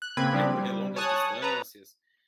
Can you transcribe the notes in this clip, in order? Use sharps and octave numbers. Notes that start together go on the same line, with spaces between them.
F#6
C#3 A#3 C4 B4 B5 G#6
C#3 F3 G3 C4 D4 G4
G3
C#5 G#5 A5 C#6 D#6 F#6
B4 A5 A#5